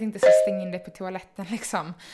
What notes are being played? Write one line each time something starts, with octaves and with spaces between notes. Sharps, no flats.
C5 D#5